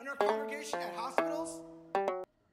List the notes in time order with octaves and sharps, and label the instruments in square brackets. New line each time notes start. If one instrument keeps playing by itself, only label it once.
[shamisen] G#3
A3
F3
E3
G3
F#3